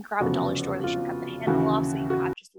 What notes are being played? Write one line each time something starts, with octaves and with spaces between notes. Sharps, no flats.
F1 E2 C#3 F3 F#4
F4
D#2 C#3 E3 F#4
F#4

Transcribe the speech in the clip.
grab a dollar store leash and cut the handle off so you have just a